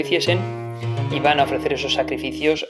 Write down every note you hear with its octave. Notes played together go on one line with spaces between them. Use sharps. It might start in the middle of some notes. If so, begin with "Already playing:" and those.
Already playing: C#3
A#2
A#2
C#3
D#2 D#3
D#2 D#3
D#2 D#3